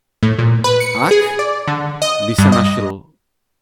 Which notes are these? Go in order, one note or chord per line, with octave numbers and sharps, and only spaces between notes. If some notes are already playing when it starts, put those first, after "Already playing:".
A2
A#2
B4
C#7
G#4
D5
D3
D#5
G2
D#5